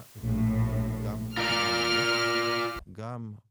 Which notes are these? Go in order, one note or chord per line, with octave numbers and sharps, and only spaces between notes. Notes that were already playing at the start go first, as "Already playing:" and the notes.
A#1 A2
F4 A#4 D5 F6